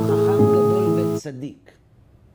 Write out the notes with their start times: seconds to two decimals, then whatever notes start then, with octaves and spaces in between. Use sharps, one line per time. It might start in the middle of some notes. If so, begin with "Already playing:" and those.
Already playing: A2 E3 A4
0.08 G#4
0.39 A2 G#4
0.86 E3